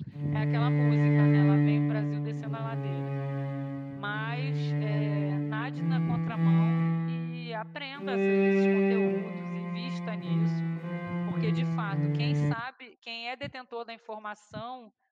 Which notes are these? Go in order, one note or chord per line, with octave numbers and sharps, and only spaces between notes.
D3
C#3
D3
E3
E3
G3
F3
E3
F3
E3
D3